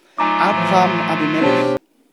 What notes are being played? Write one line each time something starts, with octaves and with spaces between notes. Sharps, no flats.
F#3 A3 D#4 F4 G#5 A#5 D6
A2 E3 F3
B2 C#4 D4 G4 C5 A5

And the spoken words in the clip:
Abraham, Abimelech,